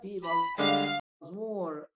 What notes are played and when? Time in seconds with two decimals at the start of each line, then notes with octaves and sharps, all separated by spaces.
0.25 B5
0.58 D3 G3 G#3 F5